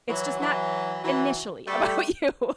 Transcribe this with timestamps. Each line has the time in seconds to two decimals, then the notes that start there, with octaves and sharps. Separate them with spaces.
0.08 E3 F#3
0.40 E3 F#3
1.04 E3 F#3
1.67 G3 A3